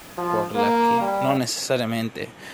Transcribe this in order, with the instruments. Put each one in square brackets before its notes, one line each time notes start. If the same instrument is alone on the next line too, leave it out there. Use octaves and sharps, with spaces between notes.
[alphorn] F3
A#3
G3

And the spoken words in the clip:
por las que no necesariamente